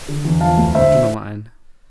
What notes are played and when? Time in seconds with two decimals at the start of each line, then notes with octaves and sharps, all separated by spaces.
0.08 D3
0.25 E2
0.41 F3 F5 A5
0.57 D2
0.75 D3 C5 E5